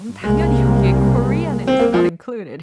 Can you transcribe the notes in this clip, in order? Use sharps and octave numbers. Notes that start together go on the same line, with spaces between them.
C2 C3 G3 G#3 A#3
C4
A#3
F3